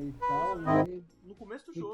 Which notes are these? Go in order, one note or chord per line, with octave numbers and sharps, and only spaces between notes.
B4
G#2 D#3 C4 E4 D#5